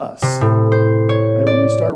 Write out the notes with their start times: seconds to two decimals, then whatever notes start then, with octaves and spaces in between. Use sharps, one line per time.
0.22 C3
0.41 A2
0.72 C5
1.09 C#5
1.47 D5